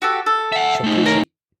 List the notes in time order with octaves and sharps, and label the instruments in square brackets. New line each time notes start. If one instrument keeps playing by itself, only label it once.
[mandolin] F#4 G4 A4
A4
[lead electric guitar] E5 F#5
A3 D#4
[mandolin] A#4 C#5